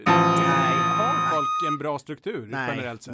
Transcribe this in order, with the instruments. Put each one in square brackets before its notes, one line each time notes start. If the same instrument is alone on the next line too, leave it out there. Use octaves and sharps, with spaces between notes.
[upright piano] A1 F3 A5 [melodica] D#6